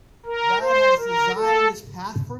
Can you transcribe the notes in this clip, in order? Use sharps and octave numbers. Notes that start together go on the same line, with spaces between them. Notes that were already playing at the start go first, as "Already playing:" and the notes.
A#4
C5
A#4
A4